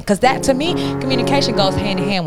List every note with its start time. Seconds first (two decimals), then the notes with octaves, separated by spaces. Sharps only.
0.22 D3 F3 G#3 C#4
0.66 F#2 C#3 F#3 C#4
1.08 C#3 F#3 C#4 F4
1.53 D3 F#3 C#4
1.96 C#3